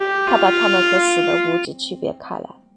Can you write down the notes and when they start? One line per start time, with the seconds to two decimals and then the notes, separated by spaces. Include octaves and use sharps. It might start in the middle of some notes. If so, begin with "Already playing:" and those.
Already playing: G4
0.26 F4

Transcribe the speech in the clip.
他把它们和死的物质区别开来。